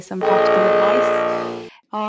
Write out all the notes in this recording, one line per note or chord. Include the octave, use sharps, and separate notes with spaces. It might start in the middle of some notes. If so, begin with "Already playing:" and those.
A#1 G#4 A4 D#5 G5